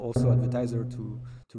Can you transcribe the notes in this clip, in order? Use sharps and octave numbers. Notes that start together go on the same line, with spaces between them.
B2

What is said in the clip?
also advertiser to to